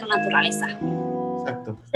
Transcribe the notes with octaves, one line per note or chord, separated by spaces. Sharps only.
G#1 G#3 F5 G#6 E7
F#2 E3 B3 C4 F4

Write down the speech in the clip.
la naturaleza. Exacto.